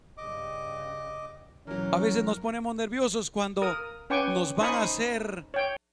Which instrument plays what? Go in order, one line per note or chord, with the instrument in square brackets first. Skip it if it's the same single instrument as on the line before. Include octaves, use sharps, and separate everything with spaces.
[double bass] G2 C#3 [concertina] D#5 D6
[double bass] B2 [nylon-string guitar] E3 F#3 [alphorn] C#4 [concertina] A#4
[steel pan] A#4 D#6
C#4 B4 G5 G#5 C#6 D6
D#4 C5 G#5 B5 C#6 D#6
C#5 G5